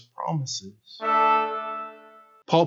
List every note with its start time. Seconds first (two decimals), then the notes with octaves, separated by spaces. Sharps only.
1.00 A3 D4 A4 E5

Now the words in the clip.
promises. Paul